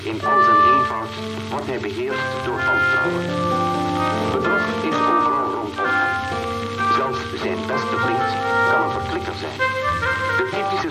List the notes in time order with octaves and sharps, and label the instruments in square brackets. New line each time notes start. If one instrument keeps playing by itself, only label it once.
[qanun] A3 [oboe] D5
[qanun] A3
[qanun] C3 [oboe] C5
[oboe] F4
[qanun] F3
D4
C4
D4
[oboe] D#4
[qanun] A3
A#3
[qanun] A3 [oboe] F4
[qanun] A#3
[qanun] D4 [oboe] D#4
[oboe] G4
[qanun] C4 [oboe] F4
[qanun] A#3
[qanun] A#3 [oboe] G4
[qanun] A3
[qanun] A#3 [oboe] C5
[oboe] A#4
[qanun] C4
[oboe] A4
[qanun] A#3
[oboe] A#4
[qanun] G3
[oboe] C5
D5
A#4
C5
C5
A#4
[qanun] G3